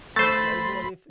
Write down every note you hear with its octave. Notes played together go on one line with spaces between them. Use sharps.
A3 C5 B5 C6 A6